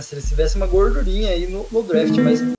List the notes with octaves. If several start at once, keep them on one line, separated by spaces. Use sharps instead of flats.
A3
D#4
D#3
B3